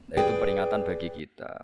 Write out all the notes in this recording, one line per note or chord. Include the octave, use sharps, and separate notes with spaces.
G#4 B4 D5 G5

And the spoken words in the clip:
Nah, itu peringatan bagi kita.